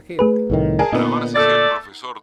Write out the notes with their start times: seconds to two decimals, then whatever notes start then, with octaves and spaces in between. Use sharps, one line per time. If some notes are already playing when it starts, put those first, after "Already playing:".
0.19 A3 G#4 B4
0.50 C2 A2 D#3
0.79 G#4 A#4 G#5 A5
0.92 A#2 D3 B3 D#4
1.36 A3 A4 D5 E6 A6